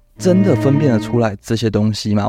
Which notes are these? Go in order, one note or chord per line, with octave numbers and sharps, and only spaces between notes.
A2 D#4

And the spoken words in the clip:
真的分辨得出来这些东西吗？